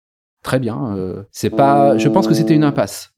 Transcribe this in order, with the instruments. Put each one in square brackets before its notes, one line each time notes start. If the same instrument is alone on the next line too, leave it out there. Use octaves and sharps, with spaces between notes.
[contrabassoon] A2